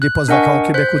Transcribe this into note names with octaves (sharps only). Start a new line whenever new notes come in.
F#6
D4 A#4 D#5 F#5 G#5 C#6
C5 F#6 G6 B6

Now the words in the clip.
des postes vacants au Québec au